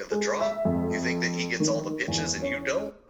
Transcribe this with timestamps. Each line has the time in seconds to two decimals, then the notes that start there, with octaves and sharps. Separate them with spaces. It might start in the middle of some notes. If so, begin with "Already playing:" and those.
0.11 G#3
0.41 E5
0.65 F2
1.60 D#3
2.08 E2
2.42 C#4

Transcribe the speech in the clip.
of the draw you think that he gets all the pitches and you don't